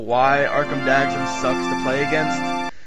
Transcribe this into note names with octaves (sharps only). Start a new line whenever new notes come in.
A2 F3 C4 D5
C3 F3 A3 C4 C5 F5
A2 F3 A3 C4 A5 D6
C3 F3 C4 A5 D6
A2 G3 C4 F5 A5
D3 F3 C4 A5 D6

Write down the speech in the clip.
why Arcum Dagsson sucks to play against.